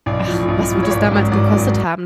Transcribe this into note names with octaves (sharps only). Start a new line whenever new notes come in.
B1 D5
A2 F3
B1
A2 F3
C#5
G#1 D5
G#2 F#3
G#1 D5
G#2 F#3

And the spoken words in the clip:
ach, was wird es damals gekostet haben?